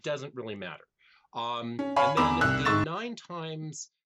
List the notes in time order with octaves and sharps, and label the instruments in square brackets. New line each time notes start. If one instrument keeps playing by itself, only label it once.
[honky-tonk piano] C#4
C#5 F5 G#5 B5
E2 A#5 B5 D6 E6 E7
C2 E6 F#6
G#2 C#6 E6 A6 E7